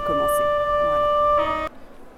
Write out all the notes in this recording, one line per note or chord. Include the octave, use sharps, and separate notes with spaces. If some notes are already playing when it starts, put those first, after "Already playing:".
Already playing: D5
D5
D#4